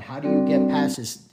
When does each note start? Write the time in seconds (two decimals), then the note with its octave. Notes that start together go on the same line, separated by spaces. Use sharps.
0.24 G3 C4 D4 F#4 A4 D5